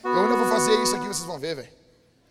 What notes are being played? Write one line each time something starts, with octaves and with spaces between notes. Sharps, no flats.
B3 F#4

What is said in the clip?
Eu ainda vou fazer isso aqui, vocês vão ver, velho.